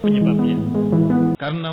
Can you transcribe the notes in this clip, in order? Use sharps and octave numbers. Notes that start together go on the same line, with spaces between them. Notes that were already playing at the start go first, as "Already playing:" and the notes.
G#3
E3
B3
A2
G#3
E3
B3